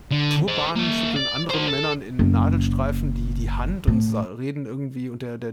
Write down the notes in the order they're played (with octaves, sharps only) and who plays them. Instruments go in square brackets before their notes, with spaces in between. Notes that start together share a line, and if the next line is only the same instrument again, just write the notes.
[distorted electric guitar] D3
G#4 C5
A#3 E5
D5
F#4 C5
A4
[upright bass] F#1
A2